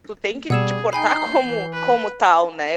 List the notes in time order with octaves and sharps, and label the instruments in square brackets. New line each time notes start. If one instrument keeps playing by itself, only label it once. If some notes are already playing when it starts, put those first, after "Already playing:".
[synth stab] B2 [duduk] G3 [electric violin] G#4 [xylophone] F#5 E6 E7
[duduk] D#4 [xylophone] G5 G#5 B5 [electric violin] G6 C7
[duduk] E3
[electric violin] B4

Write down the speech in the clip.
Tu tem que te portar como, como tal, né?